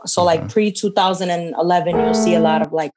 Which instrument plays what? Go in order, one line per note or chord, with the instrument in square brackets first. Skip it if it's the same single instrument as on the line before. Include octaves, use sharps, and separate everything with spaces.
[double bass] A3 [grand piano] G#4 A#4 F#5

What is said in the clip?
So mm-hmm. like pre 2011, you'll see a lot of like